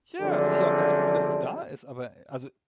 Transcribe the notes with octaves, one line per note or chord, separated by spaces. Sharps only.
F#2 D3 F3 G3 G#3 C4